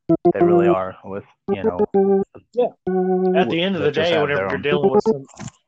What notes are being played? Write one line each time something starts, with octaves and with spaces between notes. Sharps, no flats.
E3 E4
F3 F4
F3 F4
G3 G4
A3 A4
G#3 G#4
G3 G4
F#3 F#4
F#3 F#4
G3 G4
G#3 G#4
A3 A4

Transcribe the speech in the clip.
They really are with you know Yeah. At the end of the day, whenever you're own- dealing with some,